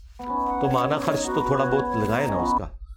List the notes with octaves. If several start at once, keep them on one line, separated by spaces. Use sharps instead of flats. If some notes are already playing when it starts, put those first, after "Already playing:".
B3
C#4 D#4
F#5
C#5
C#5
C#5
D#4
B3 F#4
F#4
C#5
B3 C#5
C#5
C#5
D#4 D#5
C#4
B3 F4